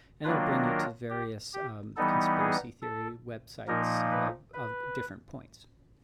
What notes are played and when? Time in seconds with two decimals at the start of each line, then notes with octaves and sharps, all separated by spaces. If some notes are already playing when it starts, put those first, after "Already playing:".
0.25 D#3 F#3 A#3 D4 F4 B4
0.67 A#4
1.10 G4
1.53 G4
1.96 E3 G3 B3 D#4 A4
2.40 G#4
2.82 A4
3.67 A#2 F3 A#3 D#4 A#4
4.11 B4
4.54 B4